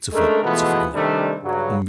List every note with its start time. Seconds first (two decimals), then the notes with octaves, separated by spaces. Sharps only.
0.13 G#3 A3 C#4 D4 A4 A#4
0.42 B2 E3 F3 G#3 A3 B3
0.93 C3 D#3 G3 A3 D4
1.44 G2 C#3 F#3